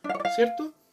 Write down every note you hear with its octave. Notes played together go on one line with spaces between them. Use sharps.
D4
F5
C#5
D5
F5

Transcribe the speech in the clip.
¿cierto?